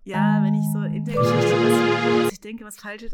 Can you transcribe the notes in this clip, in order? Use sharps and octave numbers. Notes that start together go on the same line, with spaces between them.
D#3 G#3 A#5
A#2 F4 G#4 B4 D5 D6